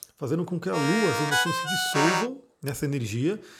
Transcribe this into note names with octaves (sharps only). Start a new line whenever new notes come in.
D#3 A#3
B4 F#5 G#5
C5
F#5
F#3 G3 D#4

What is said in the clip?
Fazendo com que a Lua, as emoções se dissolvam nessa energia,